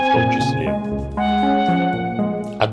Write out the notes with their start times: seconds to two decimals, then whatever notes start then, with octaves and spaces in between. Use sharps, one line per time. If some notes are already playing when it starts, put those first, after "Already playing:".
Already playing: C4 G#5
0.16 A#2
0.41 C#3
0.67 G#3
0.91 C#2
1.17 G#3 F#5
1.43 C#4
1.68 F3
1.93 A#2
2.19 G#3